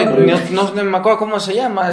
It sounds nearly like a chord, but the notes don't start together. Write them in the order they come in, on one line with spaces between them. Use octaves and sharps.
E5 C4 B3